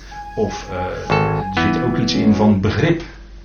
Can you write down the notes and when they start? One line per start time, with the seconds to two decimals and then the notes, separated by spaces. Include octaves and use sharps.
0.11 G#5
1.10 G#1 A4
1.57 E3 B3
2.14 F#3 G#3 C#4